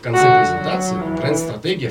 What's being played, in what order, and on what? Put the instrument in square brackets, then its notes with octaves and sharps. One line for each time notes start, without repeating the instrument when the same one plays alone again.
[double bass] D3 [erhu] F#4
[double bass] F#3
E3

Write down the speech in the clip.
конце презентации бренд-стратегия